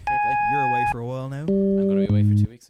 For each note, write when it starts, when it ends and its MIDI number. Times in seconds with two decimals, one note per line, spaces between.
0.07 0.92 80
1.48 2.05 55
2.10 2.45 44